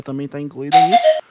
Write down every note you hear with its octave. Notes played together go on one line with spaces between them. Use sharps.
F#5
F5
D#5